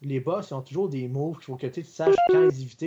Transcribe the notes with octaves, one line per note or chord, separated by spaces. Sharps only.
G4
F5
F#4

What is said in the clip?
Les boss, ont toujours des moves qu'il faut que tu saches quand les éviter.